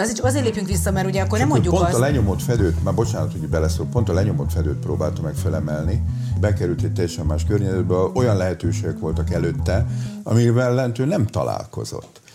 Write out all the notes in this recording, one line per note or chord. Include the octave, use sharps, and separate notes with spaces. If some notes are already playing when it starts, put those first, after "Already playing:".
A3
G#2 A3
G#3
F#3
E2 D#3
E3
C#3
A3
F#2
C#3
E2
B2 E3
F#3
E2 G#3
G#3
C#3
F#3
E2 E3
E3
C#3
E3
G#2 E3
D#3
E3
D#3
E2 E3
F#3
C#3
G#3
F#2 A3
C#4
B3
C#3
A3
E2 E3
E3
B2
E3
F#2 E3
D#3
C#3
E3
F#2 F#3
G#3
C#3
A3
E2
B2
F#2
C#3
A3
G#2 B3
E2
B2
G#2 A3
E3
F#3
G#2 E3
G#2 B3
A3
E2 E3
F#3
C#3
B3
D#3
E2 E3
B2
G#3
G#3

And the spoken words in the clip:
azért, azért lépünk vissza, mert ugye akkor nem mondjuk pont azt, a lenyomott fedőt, már bocsánat, hogy beleszól, pont a lenyomott fedőt próbálta meg felemelni, bekerült egy teljesen más környezetbe, olyan lehetőségek voltak előtte, amivel lentő nem találkozott.